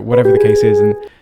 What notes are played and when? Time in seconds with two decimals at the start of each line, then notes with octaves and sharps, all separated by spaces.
0.13 B4
0.25 G4
0.37 G#4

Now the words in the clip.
whatever the case is. And